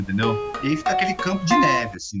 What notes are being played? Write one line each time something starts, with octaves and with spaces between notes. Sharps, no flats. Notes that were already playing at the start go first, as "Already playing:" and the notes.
G#4
D#5
F#4
C#5
F4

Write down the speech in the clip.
entendeu? E aí fica aquele campo de neve, assim.